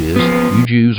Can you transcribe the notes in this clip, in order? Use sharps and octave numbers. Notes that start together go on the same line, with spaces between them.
F3 B3